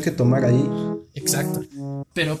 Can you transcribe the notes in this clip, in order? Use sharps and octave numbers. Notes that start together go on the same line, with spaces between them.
E3 G#3
D#3 F#3
C#3